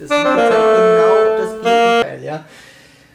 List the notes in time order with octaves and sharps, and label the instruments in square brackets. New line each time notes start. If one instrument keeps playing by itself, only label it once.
[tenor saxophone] D4
C4
A#3
A3
A#3